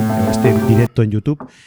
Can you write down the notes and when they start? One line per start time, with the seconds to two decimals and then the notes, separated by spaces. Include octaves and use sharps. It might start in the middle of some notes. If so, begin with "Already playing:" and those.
Already playing: A2
0.10 A3
0.27 A3
0.44 A3 G4
0.62 C3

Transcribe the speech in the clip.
o este directo en YouTube,